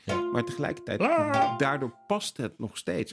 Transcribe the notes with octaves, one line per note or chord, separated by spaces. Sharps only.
F4
G4
F4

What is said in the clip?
Ja. Maar tegelijkertijd, daardoor past het nog steeds.